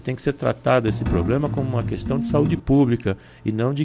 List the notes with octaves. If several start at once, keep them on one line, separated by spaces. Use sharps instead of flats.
A#1
E2
C#4
A2
A2
G1
A#3
A#2
F#2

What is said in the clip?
tem que ser tratado esse problema como uma questão de saúde pública e não de